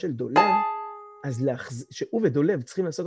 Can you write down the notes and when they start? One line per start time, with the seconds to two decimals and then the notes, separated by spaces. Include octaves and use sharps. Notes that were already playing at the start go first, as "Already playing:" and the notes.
0.36 G#4 A5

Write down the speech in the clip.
של דולב, אז להחז... שהוא ודולב צריכים לעשות